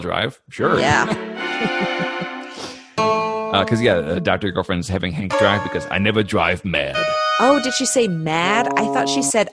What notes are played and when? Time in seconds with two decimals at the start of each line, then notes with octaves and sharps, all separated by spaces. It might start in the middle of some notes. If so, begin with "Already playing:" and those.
0.58 F#3 A3 E4 A#4
1.36 C4 D4 F4 F#5
2.98 A3
5.30 D4 A#4 C#5
6.95 D#5 F#5
8.41 C#3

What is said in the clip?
drive, sure." Yeah. because yeah, uh, Dr. Girlfriend's having Hank drive because I never drive mad. Oh, did she say mad? I thought she said,